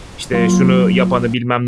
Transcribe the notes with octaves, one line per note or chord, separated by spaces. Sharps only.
F#3 A#3 F4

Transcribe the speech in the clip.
İşte şunu yapanı bilmem